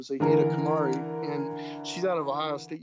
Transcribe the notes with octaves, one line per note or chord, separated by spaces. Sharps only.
D3 E3 A#4